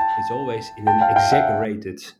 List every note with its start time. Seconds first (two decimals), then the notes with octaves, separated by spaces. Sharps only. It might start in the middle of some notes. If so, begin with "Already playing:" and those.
Already playing: G5 A5
0.87 G5 A5
1.01 F5 G5
1.16 F5 G5
1.32 E5 F#5